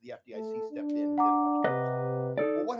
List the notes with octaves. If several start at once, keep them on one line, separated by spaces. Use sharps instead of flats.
A3 A4
D4
F#5 A#5 D6
C3 B4 D#5
D#4 A4 D5